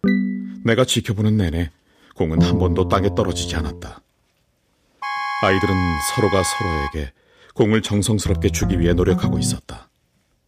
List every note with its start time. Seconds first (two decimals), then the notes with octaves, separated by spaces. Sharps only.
0.04 G3 B3 B6
2.37 F2
5.02 G#5 C6 C#6
8.26 E2
8.62 G#1 G#2 F3
9.08 F3 F#3
9.23 A2 C#3 F#3 B3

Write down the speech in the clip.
내가 지켜보는 내내 공은 한 번도 땅에 떨어지지 않았다. 아이들은 서로가 서로에게 공을 정성스럽게 주기 위해 노력하고 있었다.